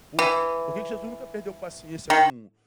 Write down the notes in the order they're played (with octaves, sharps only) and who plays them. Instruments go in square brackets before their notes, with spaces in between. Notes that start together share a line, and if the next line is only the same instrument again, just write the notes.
[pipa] E3
D#3